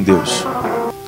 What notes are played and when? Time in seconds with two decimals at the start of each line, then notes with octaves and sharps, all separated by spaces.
0.08 C#2 D4
0.27 B2 F#3
0.46 G#1 C4
0.55 B3
0.64 G#2 F3 A3
0.73 A#3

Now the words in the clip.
Deus.